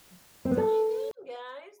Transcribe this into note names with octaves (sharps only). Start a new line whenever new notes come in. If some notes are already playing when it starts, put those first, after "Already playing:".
C4
B3
A4